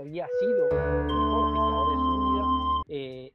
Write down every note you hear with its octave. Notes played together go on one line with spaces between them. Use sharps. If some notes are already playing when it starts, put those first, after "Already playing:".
B4
D2
A3 C6
C4